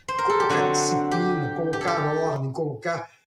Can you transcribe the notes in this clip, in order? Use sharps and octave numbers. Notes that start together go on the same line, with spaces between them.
C5
A#4
A4
G4
D3 F#3 C4 F#4
G4
G4
A4
G4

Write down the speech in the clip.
Colocar disciplina, colocar ordem, colocar